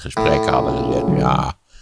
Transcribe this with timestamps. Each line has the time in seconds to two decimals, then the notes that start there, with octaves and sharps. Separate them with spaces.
0.17 A2 A4
0.56 D2 A#2 C#3
1.08 D3 F#3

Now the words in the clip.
gesprekken hadden gezegd: ja,